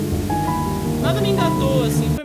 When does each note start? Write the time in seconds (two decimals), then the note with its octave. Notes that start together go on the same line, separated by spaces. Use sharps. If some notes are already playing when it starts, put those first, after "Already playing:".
Already playing: G2 D3 G#3
0.11 G1
0.30 D#3 G#5
0.47 D#2 B5
0.65 G3
0.84 D#2
1.02 C3
1.20 G3
1.38 D#3 B5
1.56 D2
1.75 D3
1.92 D#2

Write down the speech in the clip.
não... Nada me engatou, assim, foi